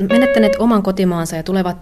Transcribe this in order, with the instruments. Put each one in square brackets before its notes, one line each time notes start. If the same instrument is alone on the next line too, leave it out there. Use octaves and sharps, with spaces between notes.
[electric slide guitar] C#5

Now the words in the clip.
menettäneet oman kotimaansa ja tulevat